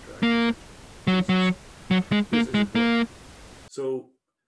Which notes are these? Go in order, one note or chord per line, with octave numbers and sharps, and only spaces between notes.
A#3
F#3
F#3
F#3
G#3
A#3
G#3
A#3